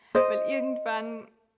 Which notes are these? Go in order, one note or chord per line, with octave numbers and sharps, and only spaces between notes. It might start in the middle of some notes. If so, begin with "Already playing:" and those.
C5 D#5